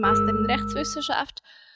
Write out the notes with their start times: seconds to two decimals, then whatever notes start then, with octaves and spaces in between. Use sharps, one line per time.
0.03 G1 G#3 A#4 E6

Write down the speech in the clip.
Master in Rechtswissenschaft.